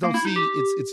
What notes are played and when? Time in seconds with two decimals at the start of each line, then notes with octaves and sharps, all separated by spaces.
0.03 A#3
0.14 E4
0.25 D#4
0.36 G4